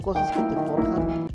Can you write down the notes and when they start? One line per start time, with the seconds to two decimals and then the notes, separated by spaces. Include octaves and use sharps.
0.15 D#3 G5
0.35 A#3 E4
0.56 D#3
0.77 A#3 E4
0.98 E3